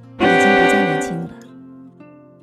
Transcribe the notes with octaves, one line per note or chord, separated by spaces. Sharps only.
C4 D4 G4 B4 C#5 F#5